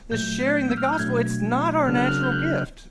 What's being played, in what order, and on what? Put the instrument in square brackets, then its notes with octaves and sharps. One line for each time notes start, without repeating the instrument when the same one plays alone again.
[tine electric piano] A#2 F#3 A3 G6
G6
E6
F6
F#6
G6
B2 F#3 A3 D4 G#6
C#3 F#3 A#3 D4 F6
F#6
F6
G6
F#6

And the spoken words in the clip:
this sharing the gospel, it's not our natural gift.